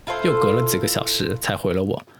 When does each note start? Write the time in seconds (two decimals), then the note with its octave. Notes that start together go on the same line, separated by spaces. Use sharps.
0.07 E4 F4 A4 C5